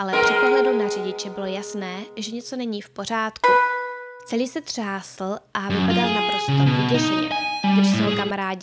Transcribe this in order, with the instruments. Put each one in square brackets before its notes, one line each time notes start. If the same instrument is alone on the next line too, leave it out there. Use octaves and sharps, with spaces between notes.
[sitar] G#3 B3 A#4
[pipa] B4
[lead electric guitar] F#2
F4
G#4
C#3
B2
D#4
G#5
G3
A2
G#4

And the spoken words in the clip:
ale při pohledu na řidiče bylo jasné, že něco není v pořádku. Celý se třásl a vypadal naprosto vyděšeně. Když se ho kamarádi